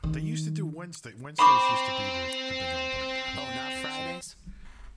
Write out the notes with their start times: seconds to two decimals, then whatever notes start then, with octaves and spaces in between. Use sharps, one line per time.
0.03 D#3
1.39 C4 C5 B5 C#6 D6